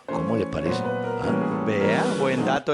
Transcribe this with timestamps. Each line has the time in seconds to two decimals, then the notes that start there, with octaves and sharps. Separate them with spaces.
0.08 E3 A3 C#4 C5
0.27 C#5
0.56 C#5
0.66 A#2 F#3 B3 C5
0.85 B4
1.04 A#4
1.23 A2 E3 G3 A#3 C#4 B4
1.41 G#4
1.52 A4
1.80 E3 G3 A#3 C#4 A#4
1.99 B4
2.18 A4
2.37 D#3 F#3 A3 C4 G#4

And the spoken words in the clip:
¿Cómo le parece? ¿Ah? Vea, buen dato